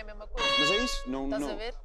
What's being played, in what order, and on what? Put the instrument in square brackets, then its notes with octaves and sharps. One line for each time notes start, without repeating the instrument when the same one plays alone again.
[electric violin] C#5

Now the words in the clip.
a mesma coisa. Mas é isso, não, Estás não a ver?